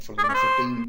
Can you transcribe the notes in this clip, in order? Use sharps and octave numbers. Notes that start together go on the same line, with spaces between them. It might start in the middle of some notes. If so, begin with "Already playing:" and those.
G#4
D5
C#4
C5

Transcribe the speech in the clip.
funnily enough, have been